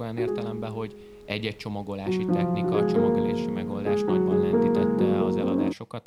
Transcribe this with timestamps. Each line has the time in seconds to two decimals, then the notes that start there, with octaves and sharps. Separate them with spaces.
0.18 F#4
0.27 G#3 G#4
2.06 F#3 F#4
2.28 F3 F4
2.64 F#4
2.73 G#3 G#4
2.96 A#3 A#4
3.86 G#3 G#4
4.08 F#3 F#4
4.31 G#3 G#4
4.53 A#3 A#4
4.75 G#3 G#4
4.98 F#3 F#4
5.20 A#3 A#4
5.42 C4
5.50 C#4
5.57 D#4